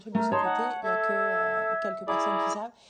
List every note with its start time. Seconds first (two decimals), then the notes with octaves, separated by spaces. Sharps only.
0.15 A3 A#4 F6
0.32 D#4 C#5 A5 C6
0.44 F#5
0.84 A4 E5 G#6
2.08 E4 G#4 D5 A#5